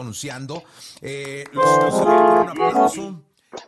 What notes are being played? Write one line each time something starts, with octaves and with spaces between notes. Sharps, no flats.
D3 E3 C5 C6
F3 G3 G#3 C4
A3 F4 G#4
E3 F#4 G#4
A3 B3 C#4